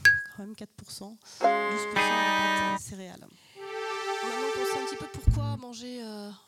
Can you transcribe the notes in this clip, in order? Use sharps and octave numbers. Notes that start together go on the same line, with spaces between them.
G#6
F#3 G#3 C#4 F5 C6
G3 D#4 G#4 A#5
G4 A4
A2